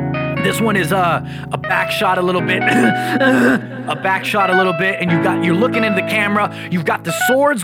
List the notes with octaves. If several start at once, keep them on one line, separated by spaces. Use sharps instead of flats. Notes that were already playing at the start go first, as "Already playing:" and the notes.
Already playing: E2 C#3 F#3
D#5
C#5
D#5
E5
B2 G#3 D#4
F#5
F#5
E5
F#5
E5
A2 E3 A3 C#4 E4
E5
E5
F#5